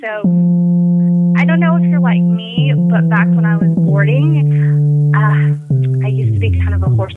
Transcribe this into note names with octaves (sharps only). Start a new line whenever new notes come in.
F3
D3
F3
E3
F3
E3
E3
E3
D3
C3
A2
G2
F2
B2
A2